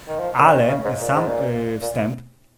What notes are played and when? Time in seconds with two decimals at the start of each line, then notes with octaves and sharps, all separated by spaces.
0.08 D#3
0.20 F3
0.38 A#2
0.46 C#3
0.52 D#3
0.69 C#3
0.85 G#2
1.01 A#2
1.15 G#2
1.28 A#2
1.82 A#2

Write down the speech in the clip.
Ale sam y, wstęp,